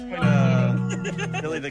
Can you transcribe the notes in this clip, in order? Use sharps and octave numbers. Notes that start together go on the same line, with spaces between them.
B2 E3 F#3 A#4 F6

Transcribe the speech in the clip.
point, uh, Billy the